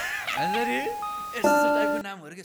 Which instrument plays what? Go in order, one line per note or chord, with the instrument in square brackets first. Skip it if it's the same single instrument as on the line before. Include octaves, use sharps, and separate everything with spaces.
[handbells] G#5
D#6
[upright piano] D4 [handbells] A5 F6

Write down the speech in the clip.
होइन यस्तो यस्तो टाइपको नामहरू के?